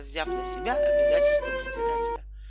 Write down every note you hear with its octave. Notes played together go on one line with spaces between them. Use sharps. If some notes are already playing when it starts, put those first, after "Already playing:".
F#4
D5
C5
A#4